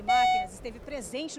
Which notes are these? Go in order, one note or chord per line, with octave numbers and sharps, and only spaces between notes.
F#5